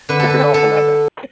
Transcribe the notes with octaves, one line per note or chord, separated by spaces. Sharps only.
D3 B4
A4
B4
D3 A4